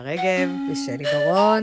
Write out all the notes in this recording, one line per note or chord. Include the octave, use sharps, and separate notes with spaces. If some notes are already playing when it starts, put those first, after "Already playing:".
F#5
C#4
D5
A#5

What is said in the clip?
רגב. ושלי ברון.